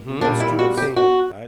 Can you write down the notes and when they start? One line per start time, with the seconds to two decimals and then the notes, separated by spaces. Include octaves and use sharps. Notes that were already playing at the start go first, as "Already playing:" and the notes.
0.21 A#2 G3 D4
0.40 E4
0.59 F#4
0.77 G4
0.96 F#4